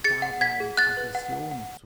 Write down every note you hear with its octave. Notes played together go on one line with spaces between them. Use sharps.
G#4 A6 C#7
F#5
F#5 G#6 B6
G#4
F#5 F#6 A6
B4
F#5
F#5
F#5